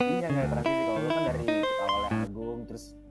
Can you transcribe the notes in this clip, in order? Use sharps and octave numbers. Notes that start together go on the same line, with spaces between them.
B3
C#3
D2
E4
D#3
E4
D#2
D#4
C5
C6
A2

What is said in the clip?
iya nggak transisi kalau lu kan dari awalnya Agung terus